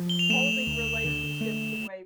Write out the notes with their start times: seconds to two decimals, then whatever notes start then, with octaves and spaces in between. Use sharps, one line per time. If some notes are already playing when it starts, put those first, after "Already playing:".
Already playing: F3
0.09 G7
0.19 F7
0.29 A3 E7
0.67 D2
1.04 D3
1.41 A3